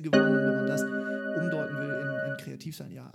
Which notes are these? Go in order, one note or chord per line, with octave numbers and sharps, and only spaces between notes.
G#3 C4 G4 C#5 D#5 F#6